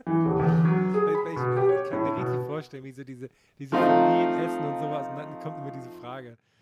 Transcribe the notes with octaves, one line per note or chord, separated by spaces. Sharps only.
E3
D#1
E2
F#3
G#4
B5
B2
G4
C#5
A2
B2
F3 A3 C4 D#4 F4